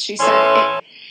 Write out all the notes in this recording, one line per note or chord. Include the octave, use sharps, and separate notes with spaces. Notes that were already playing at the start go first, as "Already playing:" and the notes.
A2 E3 C#4 A4 C#5 C6